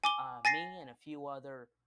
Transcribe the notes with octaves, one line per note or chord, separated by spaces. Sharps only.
G#5 D6 G7
G#5 A6 A#6 C7